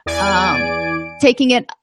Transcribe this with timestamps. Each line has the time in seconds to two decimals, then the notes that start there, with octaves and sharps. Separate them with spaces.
0.06 E2 D5 G#5 D7